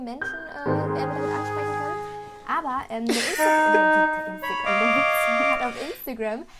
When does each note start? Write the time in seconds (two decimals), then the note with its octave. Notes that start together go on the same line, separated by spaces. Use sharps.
0.22 G6
0.66 G#2 D#3 G#4 C5
3.39 D#4
4.43 C#5 B5
4.65 D#5 F5 D6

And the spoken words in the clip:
Menschen äh, werden wir damit ansprechen können. Aber ähm, der, Insta der, der, Instagram, der Vincent hat auf Instagram